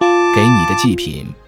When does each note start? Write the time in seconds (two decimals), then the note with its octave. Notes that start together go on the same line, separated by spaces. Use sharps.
0.01 F4 A5 D6